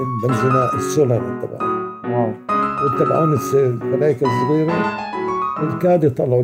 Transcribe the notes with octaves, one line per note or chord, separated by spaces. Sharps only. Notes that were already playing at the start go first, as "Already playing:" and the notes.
Already playing: C#6
A2 G#3 E6
E6
D#6
D#6
C#3 F#3
B2 G#3
A2 F#3 D#6
B2 F#3
C#3 G#3 D#6
E6
D#6
E6
C#3 F#3 D#6
E6
D#6
C#3 F#3 D#6
B2 F#3
B2 F#3 B5
A2 G#3 A5
A5
G#5
A2 F#3 B5
C#6
D#6
A2 E3 G#3 E6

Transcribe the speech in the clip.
البنزينات السولر تبعهم. wow. وتبعون الفلايك الصغيرة بالكاد يطلعوا